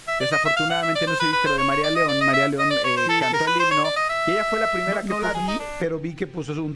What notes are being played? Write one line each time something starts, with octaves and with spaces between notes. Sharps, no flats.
E5
D5
D#5
E5
F5
F#5
E5
D5
C5
B4
B4
C5
C#5
C#5
D5
D#5
D5
D#5
E5
D#5
D5
C#5
C5
A4
A4
A#4
B4
C5
C#5
D5
D#5
E5
D#5
A#4
G#4
D#4
D4